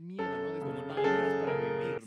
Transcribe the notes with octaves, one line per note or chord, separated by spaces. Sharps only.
F#2 A4
C#3
G#4
F#2 A4
C#3 A#4